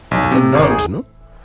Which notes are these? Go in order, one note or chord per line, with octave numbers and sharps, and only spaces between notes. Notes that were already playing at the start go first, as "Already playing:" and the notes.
B1
C3
G#1
G#4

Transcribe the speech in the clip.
aquests noms, no?